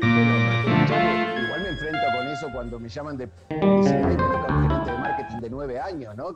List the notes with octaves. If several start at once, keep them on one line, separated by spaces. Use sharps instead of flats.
A#2 D6 A#6
D3 F3 A3
A3 F4
G#6
F5
D#3
G3
C#3
F2
C5
G5
D2
E4
G5
G#5